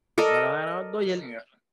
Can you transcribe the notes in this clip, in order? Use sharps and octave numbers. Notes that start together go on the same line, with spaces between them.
A4 A#4 D5 D#5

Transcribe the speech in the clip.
No le van a ganar a los Dodgers.